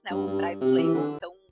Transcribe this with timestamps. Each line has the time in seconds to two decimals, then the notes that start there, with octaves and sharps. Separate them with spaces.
0.10 G2
0.27 G2
0.61 C3
0.78 E3
0.95 D3